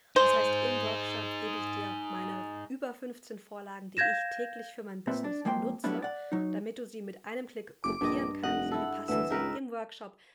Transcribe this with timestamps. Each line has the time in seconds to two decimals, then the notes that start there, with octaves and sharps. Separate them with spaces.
0.16 D#4 G#4 C5
3.97 F5 G6 G#6 A#6 E7
5.07 A#2 C4 B4 E5
5.24 D4
5.45 F2 G#3 A#3 C5 G5 C6
5.84 F#3 G3 A3 B3 D4 E4
6.02 D5 F#5
6.32 F#3 D#4
7.84 F#1 D6
8.01 A#1 G2 D#5
8.43 F1 D#5 F#5
8.71 E4 A4
9.08 D2 E3 B3 E6
9.30 C#2 D#4 A#4 B4